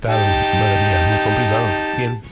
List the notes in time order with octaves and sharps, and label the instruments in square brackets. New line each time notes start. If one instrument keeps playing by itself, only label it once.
[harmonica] D#4 G4 A5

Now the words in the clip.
tal? Madre mía, es muy complicado. Bien,